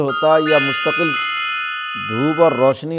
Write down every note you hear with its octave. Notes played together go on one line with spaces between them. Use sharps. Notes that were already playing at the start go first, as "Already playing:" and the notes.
D#6 F6
F#6 A6 C7 D#7 F7 F#7
E6 C7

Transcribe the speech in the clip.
ہوتا یا مستقل دھوپ اور روشنی